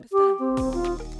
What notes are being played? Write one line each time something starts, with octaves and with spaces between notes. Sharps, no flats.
G4
C4
F4